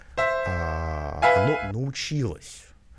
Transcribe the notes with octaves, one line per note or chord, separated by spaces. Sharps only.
C5 E5
B4 E5 F5 G#5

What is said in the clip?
а, оно научилось